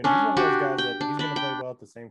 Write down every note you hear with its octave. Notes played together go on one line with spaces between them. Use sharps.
C#4 D4
D4 F#4 G4
G5
D4
D4 B5
G5